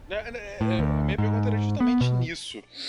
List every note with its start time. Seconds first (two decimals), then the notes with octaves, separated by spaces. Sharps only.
0.61 A2
0.79 D2
1.18 G#2
1.80 B3
2.01 B2